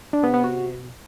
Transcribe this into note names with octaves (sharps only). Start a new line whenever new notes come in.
D4
B3
B3
F#4